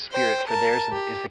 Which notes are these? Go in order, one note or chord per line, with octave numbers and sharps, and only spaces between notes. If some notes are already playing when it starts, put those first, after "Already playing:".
C5 G5
A#4 A5
G4